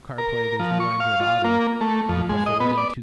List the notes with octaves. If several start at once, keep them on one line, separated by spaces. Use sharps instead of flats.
A#4
F3
C#6
F5
F4
A#3
A3
F2
G#3
D#5
B3
D5